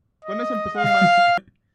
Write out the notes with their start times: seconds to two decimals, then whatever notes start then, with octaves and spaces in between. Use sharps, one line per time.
0.25 D#5
0.77 F5